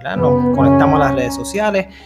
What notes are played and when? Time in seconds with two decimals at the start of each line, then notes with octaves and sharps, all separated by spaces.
0.14 F#2 C#3 B3
0.55 F#2 C#3 C#4